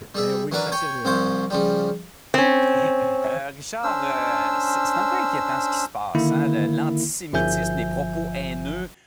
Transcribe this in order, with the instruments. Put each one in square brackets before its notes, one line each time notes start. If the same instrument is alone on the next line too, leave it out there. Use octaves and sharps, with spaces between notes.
[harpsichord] G3 G#4 E5
E3 F#3 D4 A#4 B4
C#5 G5 G#5 C#6
C2 F3 C5 C#5
C#3 F3 G3
[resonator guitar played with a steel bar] C4 C#4
[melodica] C#4 D4 C5 E6
[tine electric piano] D3 D#3 A#3 E4
G1 F3 E5 G#5 G6